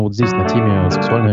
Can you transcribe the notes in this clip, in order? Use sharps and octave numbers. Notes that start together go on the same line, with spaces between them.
F#3 F#4
A3 D4
D3
G3 A#3 D4
F#4